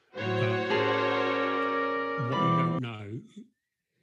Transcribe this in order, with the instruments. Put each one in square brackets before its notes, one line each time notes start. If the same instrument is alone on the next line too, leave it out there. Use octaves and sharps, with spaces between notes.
[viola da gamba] A2 F#3 [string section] F#4 C5 C#5
[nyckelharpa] C#4 D5 [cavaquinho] G#4 A5 C6 [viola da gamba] A#4
[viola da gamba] E2 G3 C4 [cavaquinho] D5 B5